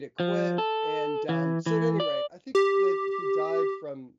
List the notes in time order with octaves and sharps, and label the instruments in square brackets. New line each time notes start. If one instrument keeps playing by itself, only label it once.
[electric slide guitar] F3
A4
E3
E3
D5
[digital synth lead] G4